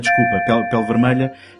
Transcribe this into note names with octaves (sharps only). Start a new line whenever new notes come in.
F5 G6 A6 D7